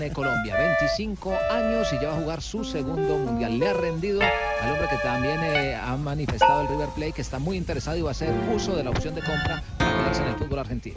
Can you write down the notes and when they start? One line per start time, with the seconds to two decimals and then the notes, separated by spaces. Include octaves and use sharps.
0.22 F5
0.52 D5 E5
1.31 D5 E5
2.57 C4
2.97 G4
3.26 A#3
3.61 B4
4.21 A4 D5 F5 G#5 A#5
5.55 F#5
6.41 C5 A5 A#5
8.21 A2 F#3 A#3 F4 G4
8.69 C4
9.21 D3 F3 F#5 F6 A6
9.80 A1 F2 A2 F3 D#4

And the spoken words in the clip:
de Colombia. 25 años y ya va a jugar su segundo mundial. Le ha rendido al hombre que también eh, ha manifestado el River Plate, que está muy interesado y va a hacer uso de la opción de compra para quedarse en el fútbol argentino.